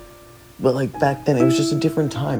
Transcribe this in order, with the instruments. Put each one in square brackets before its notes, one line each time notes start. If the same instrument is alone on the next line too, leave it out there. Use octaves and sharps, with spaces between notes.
[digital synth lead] E4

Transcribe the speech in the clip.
But like back then, it was just a different time.